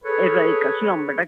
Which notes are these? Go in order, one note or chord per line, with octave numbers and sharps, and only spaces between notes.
G#4 A4 B4 C#5